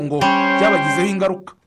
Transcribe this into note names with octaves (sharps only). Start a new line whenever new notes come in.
G3 C#4 C5 C#5 G5 C6